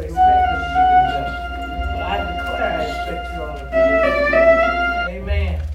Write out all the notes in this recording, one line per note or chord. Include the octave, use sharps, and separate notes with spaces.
F#5
F5
F#5
F5
E5
D5
E5
F5